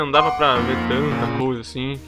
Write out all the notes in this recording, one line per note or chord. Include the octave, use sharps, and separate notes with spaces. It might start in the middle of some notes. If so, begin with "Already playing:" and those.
F#5 C6 D6
F2 A#3 D#4
A#2 C#3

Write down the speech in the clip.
Não dava pra ver tanta coisa assim.